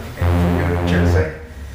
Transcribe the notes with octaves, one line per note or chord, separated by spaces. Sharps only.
F2